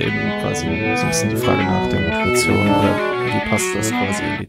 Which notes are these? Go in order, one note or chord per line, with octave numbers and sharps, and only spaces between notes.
A3
E2 B3
G#3
D3
E2
A2 A3
B3
E3
A2
B2
C#4 E4
F#3 B4
B2
E2
A3
B4
B2 A4
E2 A4
G#2 A4
D4 A4
G#3 C#4
D4 F#4
B2 C#4
A3
B3 D4
G#3 A3
F#3 F#4
A2
B3 D4
G#3 C#4
B3
A3 D4